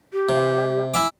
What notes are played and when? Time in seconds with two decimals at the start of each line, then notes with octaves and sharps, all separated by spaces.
0.13 G4
0.29 C3
0.94 E4 E5 G#5 D6